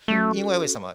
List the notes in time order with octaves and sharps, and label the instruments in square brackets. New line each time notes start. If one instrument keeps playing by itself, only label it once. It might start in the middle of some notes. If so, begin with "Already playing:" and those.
[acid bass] A3 [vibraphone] C#4 F#4 A4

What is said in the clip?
嗯，因为为什么？